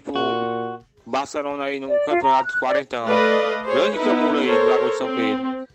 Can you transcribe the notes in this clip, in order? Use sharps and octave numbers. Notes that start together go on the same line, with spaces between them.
A#2 F#4
D5
F4
A#5
F#6
D5
A3 B4 D5 D#5 F5
G#4 C5 C#5
B3 D#4 E4 B4
A4 A#4 C5 C#5
C4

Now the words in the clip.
pro Barcelona aí no campeonato quarentão. Grande Camura aí do Lagoa de São Pedro.